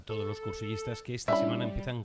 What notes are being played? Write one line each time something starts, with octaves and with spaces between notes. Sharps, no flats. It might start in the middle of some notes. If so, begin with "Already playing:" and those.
A4
G3 C#4 D4 E4 E5 B5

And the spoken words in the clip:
todos los cursillistas que esta semana empiezan